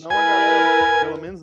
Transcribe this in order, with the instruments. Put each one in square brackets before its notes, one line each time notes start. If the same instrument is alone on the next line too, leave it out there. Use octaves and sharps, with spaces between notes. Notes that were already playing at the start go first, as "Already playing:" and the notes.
[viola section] E4 A#4 B4 [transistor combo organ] G#5